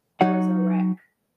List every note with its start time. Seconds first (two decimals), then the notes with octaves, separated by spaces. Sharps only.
0.21 F#3 D#4 F#4 C#5 F#5